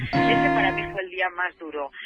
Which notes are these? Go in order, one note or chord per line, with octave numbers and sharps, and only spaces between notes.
D#3 C#4 F4 F5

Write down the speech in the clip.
Ese para mí fue el día más duro.